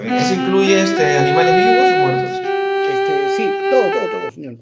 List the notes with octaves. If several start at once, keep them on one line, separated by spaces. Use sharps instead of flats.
B3
C4
E4
F#4
G4
G4
A4